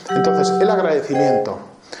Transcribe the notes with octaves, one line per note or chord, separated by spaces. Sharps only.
F#3 G4 F#5 E6
G#4 C5 D#5 F#5 G5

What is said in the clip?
Entonces, el agradecimiento